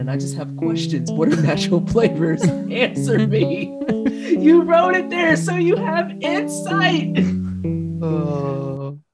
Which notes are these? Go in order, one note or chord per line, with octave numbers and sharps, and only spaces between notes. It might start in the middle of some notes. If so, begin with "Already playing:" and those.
Already playing: C#3
C#3
E3
A3
G3
C#4
C#4
C#3
C#4
A3
F#3
C#4
E3
G3
D4
E3
F#2
E3
E3